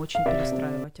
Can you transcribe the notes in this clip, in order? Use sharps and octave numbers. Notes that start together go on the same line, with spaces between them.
F5
C3 D5 E5
C3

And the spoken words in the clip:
очень перестраивать